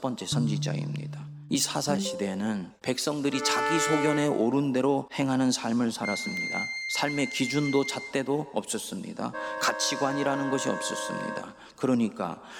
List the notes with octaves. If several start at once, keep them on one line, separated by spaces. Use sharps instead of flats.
D3
G3
C5
D4 A4
C7
C7
D#4 C5 C#5